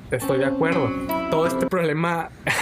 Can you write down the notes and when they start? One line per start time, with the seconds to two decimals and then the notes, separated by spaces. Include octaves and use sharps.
0.20 C4 C#4 A5
0.72 F#3
1.09 E4
1.44 F2 C3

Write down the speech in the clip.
Estoy de acuerdo. Todo este problema